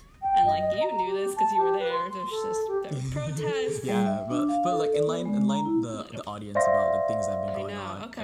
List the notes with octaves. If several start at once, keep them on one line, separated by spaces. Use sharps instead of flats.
G5
D#5
D#5
A#5
G4
A5
G4
B4
C6
A4
G4
A4
G#4
G3
E5
D4
F5
A4
D5
B3
G#3
A#5
E4
C5 D5 E5 F5 C6 A#6